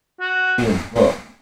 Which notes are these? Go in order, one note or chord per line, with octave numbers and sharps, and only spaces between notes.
F#4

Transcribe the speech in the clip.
in your butt.